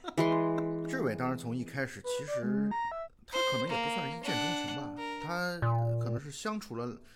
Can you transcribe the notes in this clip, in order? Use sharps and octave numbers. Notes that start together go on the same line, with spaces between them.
E3 G#3 C6
B4
D5
G#3
A#5
E5
C5
A#3
D4 F#5
A#4
A#2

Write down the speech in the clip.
志伟当然从一开始，其实他可能也不算是一见钟情吧，他可能是相处了